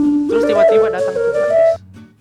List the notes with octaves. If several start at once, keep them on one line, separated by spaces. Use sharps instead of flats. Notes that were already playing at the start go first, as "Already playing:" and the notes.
Already playing: D4
A#4
D5
E5
A4
C#5
A#4
D5
E5